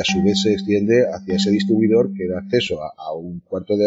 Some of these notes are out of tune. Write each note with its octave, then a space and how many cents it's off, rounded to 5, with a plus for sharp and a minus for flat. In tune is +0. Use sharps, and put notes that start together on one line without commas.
G3 -15
G3 +0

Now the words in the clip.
a su vez se extiende hacia ese distribuidor que da acceso a un cuarto de